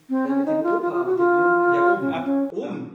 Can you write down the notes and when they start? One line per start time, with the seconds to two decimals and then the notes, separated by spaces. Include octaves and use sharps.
0.10 C4
0.28 C#4
0.46 D#4
0.63 F4
0.81 F4
0.93 F4
1.05 F#4
1.18 F4
2.01 C#4
2.14 C4
2.25 C#4